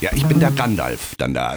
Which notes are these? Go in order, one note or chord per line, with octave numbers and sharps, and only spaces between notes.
C#3
D#3
E3
C#3